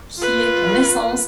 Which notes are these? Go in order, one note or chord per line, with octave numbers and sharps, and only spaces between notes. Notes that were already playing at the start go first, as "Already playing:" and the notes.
F4 B4